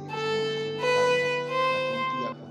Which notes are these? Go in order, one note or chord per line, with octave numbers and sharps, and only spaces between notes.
A4
B4
C5